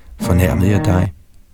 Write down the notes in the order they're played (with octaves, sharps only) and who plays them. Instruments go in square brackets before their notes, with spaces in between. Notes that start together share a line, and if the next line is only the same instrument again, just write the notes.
[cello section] A#2
D#3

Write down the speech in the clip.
fornærmede jeg dig.